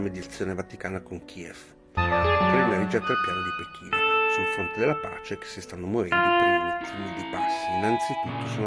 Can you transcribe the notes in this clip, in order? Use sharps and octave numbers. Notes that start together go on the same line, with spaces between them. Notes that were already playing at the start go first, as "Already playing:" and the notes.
F2 A5 D#6
D5 A5
G#4
F#3
D#6 F#6
A4
F4
E4 A#5
E4 G#5
A#2 C#3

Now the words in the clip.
mediazione vaticana con Kiev l'Ucraina rigetta il piano di Pechino. Sul fronte della pace che si stanno muovendo i primi timidi passi. Innanzitutto sono